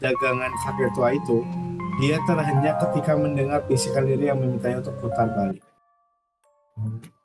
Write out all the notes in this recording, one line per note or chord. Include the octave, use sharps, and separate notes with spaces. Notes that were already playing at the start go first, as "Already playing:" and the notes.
C#6
C3 C6
C6
F2
A#5
G3 G#5
A#2
F3
C3
F3
G2
G3 C6
C#6
C3
C6
G3 A#5
G#5
A#2
G5
G3 F5
D#5
C3
C5
D#3
G2
D#3
F2
G3 A#4
A#2 C5
G3
C3
G3
G2
C3 C#5
C#5
F2
F5
G#3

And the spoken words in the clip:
dagangan kakek tua itu, dia terhenyak ketika mendengar bisikan diri yang memintanya untuk putar balik.